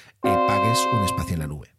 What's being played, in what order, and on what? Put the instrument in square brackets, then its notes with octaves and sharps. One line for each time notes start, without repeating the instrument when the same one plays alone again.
[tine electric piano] C4 [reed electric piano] F#4 D5 F5 [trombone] C5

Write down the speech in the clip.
eh, pagues un espacio en la nube.